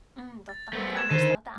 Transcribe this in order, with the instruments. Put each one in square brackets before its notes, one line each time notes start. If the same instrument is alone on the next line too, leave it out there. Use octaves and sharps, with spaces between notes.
[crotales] A6
[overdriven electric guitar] A3 B3
[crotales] F#6 G#6 E7
[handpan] D3 D#3 [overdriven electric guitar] A4 C5 [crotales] D#7